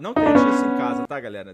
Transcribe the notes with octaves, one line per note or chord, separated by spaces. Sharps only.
D#4
D4
B3 C#4